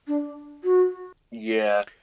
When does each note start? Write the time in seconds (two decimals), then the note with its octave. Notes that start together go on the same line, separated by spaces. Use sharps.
0.08 D4
0.64 F#4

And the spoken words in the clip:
Yeah.